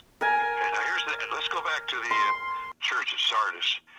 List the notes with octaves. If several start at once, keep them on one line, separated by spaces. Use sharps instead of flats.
A#4 G#5
C6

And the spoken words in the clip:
now here's the. Let's go back to the uh, church at Sardis.